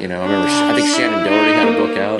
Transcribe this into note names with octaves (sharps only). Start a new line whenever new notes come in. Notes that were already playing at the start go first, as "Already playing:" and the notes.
D4
E4
D#4
A#3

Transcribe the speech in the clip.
You know, I remember, I think Shannen Doherty had a book out.